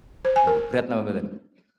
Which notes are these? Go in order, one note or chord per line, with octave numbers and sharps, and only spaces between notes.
C5
G#5
A#4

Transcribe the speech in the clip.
Loh, berat napa mboten?